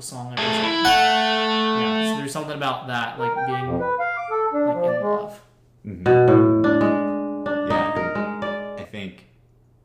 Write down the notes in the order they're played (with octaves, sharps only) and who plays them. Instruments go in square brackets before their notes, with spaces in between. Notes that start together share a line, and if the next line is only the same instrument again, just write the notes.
[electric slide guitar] A3 G#4 A4
E4
[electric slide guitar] A3 [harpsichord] F#5
[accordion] A#4
G5
G4
F2
B4
F5
D6
A4
D4
F3
D5
G#3
[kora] B2
A2
D4
G#3
D4
D#4
A#4
G#3
D5